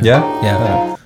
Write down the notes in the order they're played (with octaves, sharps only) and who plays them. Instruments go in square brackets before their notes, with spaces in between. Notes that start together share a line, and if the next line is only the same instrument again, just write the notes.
[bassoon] A2 [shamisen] D4 F#4 G4 [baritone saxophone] D#4
[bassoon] F#3
[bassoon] F3 [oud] F#3 F4 G#4